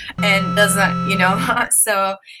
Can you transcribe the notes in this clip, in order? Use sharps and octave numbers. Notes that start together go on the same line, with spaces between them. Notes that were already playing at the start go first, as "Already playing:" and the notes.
C3 F3 E6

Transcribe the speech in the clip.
and doesn't, you know, so